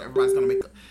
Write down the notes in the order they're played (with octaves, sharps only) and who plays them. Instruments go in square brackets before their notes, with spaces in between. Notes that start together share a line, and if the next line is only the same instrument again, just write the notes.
[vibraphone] G4